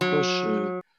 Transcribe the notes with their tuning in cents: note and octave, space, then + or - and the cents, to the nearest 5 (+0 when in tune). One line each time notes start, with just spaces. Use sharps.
F#3 -30